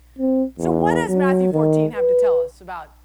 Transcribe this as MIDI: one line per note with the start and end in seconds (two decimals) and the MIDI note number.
0.18 0.44 60
0.59 1.03 40
1.08 1.48 54
1.53 1.85 51
1.95 2.44 71